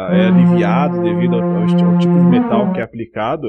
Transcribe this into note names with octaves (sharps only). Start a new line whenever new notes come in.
F3
F#3
F3
B3
A#3
G#3
F#3